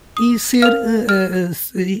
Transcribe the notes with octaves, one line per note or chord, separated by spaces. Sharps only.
D#6
A#4 F5 F6
F6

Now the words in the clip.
e ser uh, uh,